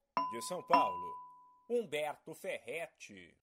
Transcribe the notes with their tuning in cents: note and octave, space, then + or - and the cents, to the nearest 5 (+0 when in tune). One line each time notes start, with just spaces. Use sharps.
B5 +35
B5 +15